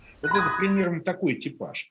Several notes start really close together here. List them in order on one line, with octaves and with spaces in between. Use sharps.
F#6 A#6 B5 G#6 D#6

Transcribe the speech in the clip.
Вот это примерно такой типаж.